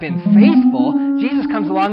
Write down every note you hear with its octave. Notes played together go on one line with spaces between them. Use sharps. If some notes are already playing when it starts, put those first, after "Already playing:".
F3
G#3
C4
B3
C4
D4
C#4
D4
D#4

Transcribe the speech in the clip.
been faithful. Jesus comes along